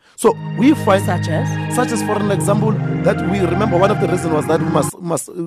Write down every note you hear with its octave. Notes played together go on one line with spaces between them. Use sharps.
G#2 D#3 A#5
G#5
G5
F2 C3 D#3
F5
G5
G2 D3 F3 G#5
C6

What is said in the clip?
So we find such as such as for an example that we remember one of the reasons was that we must must